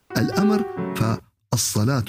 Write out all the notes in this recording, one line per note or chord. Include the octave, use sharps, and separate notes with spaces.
F#4
G4
F#4
C#3 F#3 A3